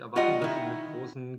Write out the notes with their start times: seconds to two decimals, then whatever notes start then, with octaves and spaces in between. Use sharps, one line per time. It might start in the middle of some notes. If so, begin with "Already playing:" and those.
0.16 G3 F4 F#4 D#5 F#5
0.42 D#3 E4